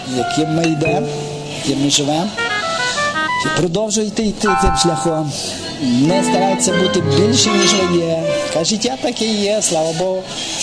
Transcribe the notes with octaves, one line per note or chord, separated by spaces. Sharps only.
F5 F#5
D3 D4 D#7
D#4
A#4
G#4
E5
B4
D5
D#4
B5
D#4
G5 A5 C6 E6 F#6
E3 B3 A4
F#2 G#3 C5 G6
G#2 C#3 G#4
G#3 C4 F4 C#6 E6 A6
F2
C5 D5